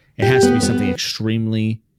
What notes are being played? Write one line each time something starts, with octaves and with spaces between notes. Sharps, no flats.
G4
B3
B3